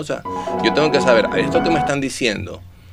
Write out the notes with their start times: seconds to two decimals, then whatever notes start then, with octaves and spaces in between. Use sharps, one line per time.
0.25 F#2 B5
0.36 G#5
0.47 F#3 B3 E5
0.57 F#5
0.68 F#2 F#5
0.79 G#5
0.90 F#3 B3
1.01 B5
1.11 C#2
1.33 C#3 E3 B3
1.55 C#2 F#5